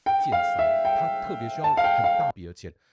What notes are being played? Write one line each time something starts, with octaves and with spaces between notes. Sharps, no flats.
G5
F5
E5
G5
A5
F5
G5
F5